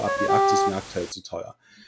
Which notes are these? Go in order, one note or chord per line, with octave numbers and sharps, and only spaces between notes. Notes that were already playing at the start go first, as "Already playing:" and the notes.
C#5
C#5
G4